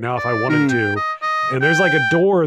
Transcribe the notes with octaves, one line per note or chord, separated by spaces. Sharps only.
D5
A#4
G5
D#5
D#5
G5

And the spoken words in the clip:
now if I wanted Mm. to. And there's like a door